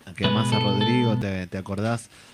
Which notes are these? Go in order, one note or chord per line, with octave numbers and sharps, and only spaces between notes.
B2 G#3 B3 B4
A4
A4